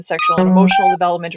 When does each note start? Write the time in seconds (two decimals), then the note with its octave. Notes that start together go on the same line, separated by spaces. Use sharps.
0.19 D#6
0.38 F#3
0.71 G5